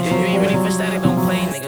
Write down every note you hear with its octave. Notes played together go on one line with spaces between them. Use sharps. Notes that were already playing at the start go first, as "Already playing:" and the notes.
Already playing: F3
F#3
G3
F#3
F3
F#3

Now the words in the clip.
Yeah. You ain't ready for static, don't play, nigga.